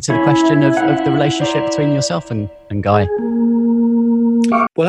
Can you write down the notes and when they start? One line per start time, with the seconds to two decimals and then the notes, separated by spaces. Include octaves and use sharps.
0.10 C#4 E4
0.77 F3 F#5
1.40 C5 D5 A#5
2.91 G#4
3.18 A#3
4.52 G4 E5 F5 C#6 D6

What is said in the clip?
to the question of of the relationship between yourself and, and Guy. Well,